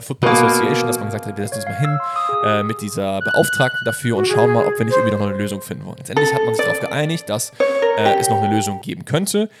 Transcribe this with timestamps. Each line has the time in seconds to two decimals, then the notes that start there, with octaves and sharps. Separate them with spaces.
0.23 B2 A#3
1.40 F5
1.52 C#5
1.67 F5
1.85 E6
2.00 C6
2.16 D#6
2.29 G#4
2.43 G4
3.20 F#6
4.15 F#4
4.29 G#4
4.90 C5
6.17 A4
6.59 D5
7.60 C#5
7.82 A#4
8.06 G4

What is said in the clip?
Football Association, dass man gesagt hat, wir setzen uns mal hin äh, mit dieser Beauftragten dafür und schauen mal, ob wir nicht irgendwie noch eine Lösung finden wollen. Letztendlich hat man sich darauf geeinigt, dass äh, es noch eine Lösung geben könnte.